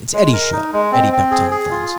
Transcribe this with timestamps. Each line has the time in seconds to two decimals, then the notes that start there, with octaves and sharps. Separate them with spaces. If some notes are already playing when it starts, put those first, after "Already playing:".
0.14 G#3
0.33 A#4
0.53 D#4
0.73 G#3
0.92 C4
1.12 C4
1.31 G#4
1.51 G#4
1.71 F4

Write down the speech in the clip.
it's Eddie's show, Eddie Pepitone and Friends.